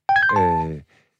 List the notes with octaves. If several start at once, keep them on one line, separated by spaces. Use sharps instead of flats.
G5
G#6
G6
C6
A5